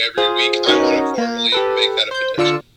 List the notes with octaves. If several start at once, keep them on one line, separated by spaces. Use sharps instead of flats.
F4 G#4 C5
C#4 D#4 F#4 A#4 C#5 D#5
A#3
G4 A4 B4
C5 G6
D3 F4 D5 E6 C#7